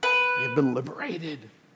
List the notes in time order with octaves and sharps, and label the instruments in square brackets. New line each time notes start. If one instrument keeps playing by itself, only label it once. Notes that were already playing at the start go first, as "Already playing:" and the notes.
[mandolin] B4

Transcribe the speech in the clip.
They have been liberated.